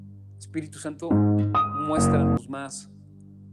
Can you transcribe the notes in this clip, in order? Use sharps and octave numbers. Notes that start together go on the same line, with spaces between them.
G#2
D#6
F#1